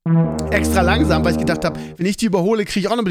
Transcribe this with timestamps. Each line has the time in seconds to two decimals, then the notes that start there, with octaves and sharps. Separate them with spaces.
0.06 E3
0.24 D#2